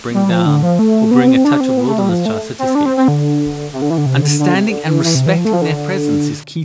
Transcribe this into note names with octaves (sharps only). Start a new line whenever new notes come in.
G3
F3
D3
F3
A3
B3
C4
D4
C4
B3
A3
G3
F3
A3
C4
D4
C4
C4
D3
C3
D3
E3
D3
C3
D3
D3
C3
D3
E3
E3
C3
E3
F3
A3
F3
D3